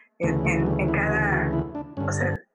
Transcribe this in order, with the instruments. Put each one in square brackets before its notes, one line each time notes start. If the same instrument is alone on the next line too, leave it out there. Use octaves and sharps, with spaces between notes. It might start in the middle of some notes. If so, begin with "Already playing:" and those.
[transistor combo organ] D2 C#3 E3 A3
A3
F#3
G3
E4
F#4
F#4
E4
D4
G2 D3 C#4
B3